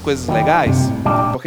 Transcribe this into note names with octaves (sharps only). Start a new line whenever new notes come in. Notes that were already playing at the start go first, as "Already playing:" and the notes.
Already playing: F2
D#3 G3
G2 C3
A#2
A2
A#2 G3 D4